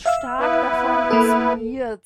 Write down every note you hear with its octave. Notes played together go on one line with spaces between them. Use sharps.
E5 F5 E6
B3 E4 B4
A#3 A4